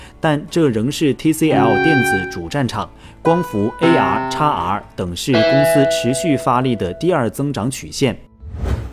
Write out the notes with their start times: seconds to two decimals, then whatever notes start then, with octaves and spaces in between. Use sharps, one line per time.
1.52 C#3 F#4 G5
3.25 B4
3.83 C3
5.34 B4 E5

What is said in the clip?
但这仍是 TCL 电子主战场。光伏、AR、XR 等是公司持续发力的第二增长曲线。